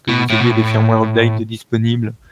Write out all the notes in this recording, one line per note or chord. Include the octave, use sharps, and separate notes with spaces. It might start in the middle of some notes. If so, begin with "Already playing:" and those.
B2
A2
B2
A2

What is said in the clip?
que vous ayez des firmware updates disponibles